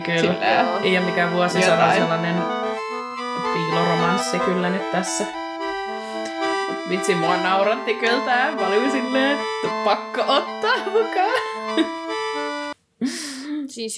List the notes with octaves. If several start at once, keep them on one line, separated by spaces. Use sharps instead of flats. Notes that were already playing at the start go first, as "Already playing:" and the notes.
Already playing: E4 G5 B5
A3
A3
G4
A3
A3
A3 E5 G5
E4
F#5 A5
A3
B3 G5
F#5
A4 E5 G5
C6 E6
B3
B3 B5 D6
A4 A5 C6
A4 G5 B5
B3 F#5 A5
F#5
E5 G5
B3
C5 E5
A4
B4 D5
E4 E5 G5
E4 F#5 A5
E4 G5 B5
G4 G5 B5
A3
E4
G4 B5 D6
E4
G4
E4 G5 B5
A3
A5 C6
G4
A3 A5 C6
A3 B5 D6
G4 B5 D6
A3
A3
A4
A3 A5 C6
A3
A3 G5
A5
A3 G5 B5
A3 F#5 A5
E4 G5 B5
A4 A5 C6
A3
B5 D6
E4
A4 B5 D6
D4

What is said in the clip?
kyllä. Silleen. Joo. Ei ole mikään vuosisadan Jotain. sellainen piiloromanssi kyllä nyt tässä. Mut vitsi, mua nauratti kyllä tää. Mä olin silleen, että pakko ottaa mukaan. Siis